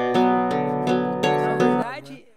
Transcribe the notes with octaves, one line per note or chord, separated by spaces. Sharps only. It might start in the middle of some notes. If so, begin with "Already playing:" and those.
Already playing: B2 D5
F#3 B3
D3
F#3 B3
D3 C#5
F#3 B3